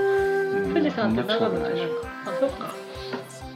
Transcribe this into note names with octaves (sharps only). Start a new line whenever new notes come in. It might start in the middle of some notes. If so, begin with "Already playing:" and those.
Already playing: G4
A#4
C5